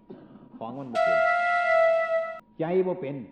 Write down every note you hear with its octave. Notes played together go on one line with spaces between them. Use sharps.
E5 F5